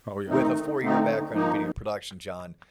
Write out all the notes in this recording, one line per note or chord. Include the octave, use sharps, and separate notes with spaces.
D#3 A3 C4 D#4
D3 A3 C4 D#4
F3 A#3 D#4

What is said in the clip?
Oh, yeah. With a four year background in video production, John.